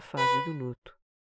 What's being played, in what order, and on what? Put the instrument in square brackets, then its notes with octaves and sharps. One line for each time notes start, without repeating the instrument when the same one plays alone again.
[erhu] B4